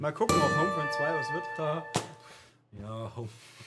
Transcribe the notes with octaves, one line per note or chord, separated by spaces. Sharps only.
A#4 D5 A5 D6 A6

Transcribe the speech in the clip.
Mal gucken, ob Homefront 2 was wird. Ja,